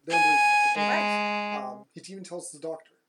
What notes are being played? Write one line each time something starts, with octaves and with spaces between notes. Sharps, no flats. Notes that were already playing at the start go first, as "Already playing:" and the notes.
G#5
G#3